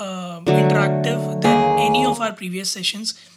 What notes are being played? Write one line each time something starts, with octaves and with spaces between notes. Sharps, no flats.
D3 F#3 A3
D#2 A#3 G#4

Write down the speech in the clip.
interactive than any of our previous sessions